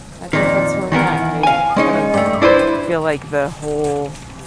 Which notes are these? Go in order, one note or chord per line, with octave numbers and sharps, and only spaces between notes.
F2 A#2 D#3
D#3 E3 B3 A#4
F5 G#5
G#3 C#4 D#4
G2 A3
D4 E4 B4 C5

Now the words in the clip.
I think that's where we're at. I kind of feel like the whole